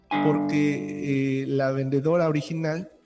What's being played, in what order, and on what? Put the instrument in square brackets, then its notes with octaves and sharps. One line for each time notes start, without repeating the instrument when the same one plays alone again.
[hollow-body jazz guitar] G2 D3 D4 G#5